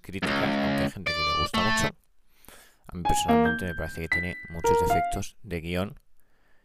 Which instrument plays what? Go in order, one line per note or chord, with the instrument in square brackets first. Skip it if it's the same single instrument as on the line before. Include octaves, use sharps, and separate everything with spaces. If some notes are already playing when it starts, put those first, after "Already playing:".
[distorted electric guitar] C#2 F#2
D5
A3
[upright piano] G#5
A#3
G6
B6
A#4
F5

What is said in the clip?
críticas, aunque hay gente que le gusta mucho. A mí personalmente me parece que tiene muchos defectos de guion